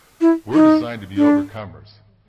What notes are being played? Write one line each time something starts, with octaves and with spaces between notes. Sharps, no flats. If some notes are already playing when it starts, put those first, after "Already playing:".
E4
D#4
D4